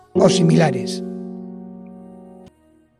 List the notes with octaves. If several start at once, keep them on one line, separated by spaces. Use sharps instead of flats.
F#3 A#3 G4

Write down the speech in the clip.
o similares.